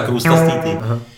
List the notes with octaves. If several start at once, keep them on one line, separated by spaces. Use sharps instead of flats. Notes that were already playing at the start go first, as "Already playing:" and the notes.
E3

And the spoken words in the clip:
ta krusta z té ty. Aha.